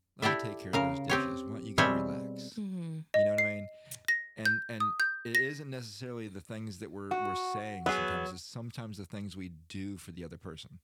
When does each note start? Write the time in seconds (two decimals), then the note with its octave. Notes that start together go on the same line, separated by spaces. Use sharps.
0.22 E4 G4 A4 D5 E5
0.73 C#3 A#4 F5
1.09 C4 G4 C#5
1.78 B2 G3 C4 G#4 C#5 E5
3.14 D#5
3.38 C7
4.08 A#6
4.46 G6
4.80 D#6
5.00 G6
5.35 A#6
7.11 F#4
7.86 F#3 B3 G#4